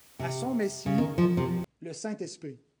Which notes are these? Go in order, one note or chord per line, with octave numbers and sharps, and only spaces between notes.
C3
C#3
D#3
F3
C3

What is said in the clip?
à son Messie le Saint-Esprit.